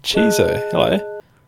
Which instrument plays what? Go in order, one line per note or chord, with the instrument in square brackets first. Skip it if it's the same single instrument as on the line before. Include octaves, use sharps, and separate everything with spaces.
[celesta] G#4 D#5 A5 F#6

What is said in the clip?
Chizo. Hello.